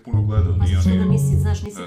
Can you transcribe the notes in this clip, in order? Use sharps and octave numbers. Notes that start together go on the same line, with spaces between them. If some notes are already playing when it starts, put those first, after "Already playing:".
G#2
F2
F2
F#3
C#3
F2